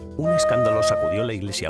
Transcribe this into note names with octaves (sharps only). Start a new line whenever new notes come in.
D#5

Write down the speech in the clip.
un escándalo sacudió la iglesia